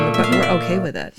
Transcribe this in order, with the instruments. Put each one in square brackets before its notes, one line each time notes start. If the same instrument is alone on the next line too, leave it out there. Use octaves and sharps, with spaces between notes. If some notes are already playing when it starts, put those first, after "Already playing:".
Already playing: [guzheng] A#2 A3
E5
F5
E5
D5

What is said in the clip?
but mm-hmm. we're okay with it.